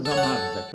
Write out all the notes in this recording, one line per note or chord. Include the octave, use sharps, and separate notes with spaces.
A4
C#5
F#5
A4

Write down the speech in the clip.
zamarzać.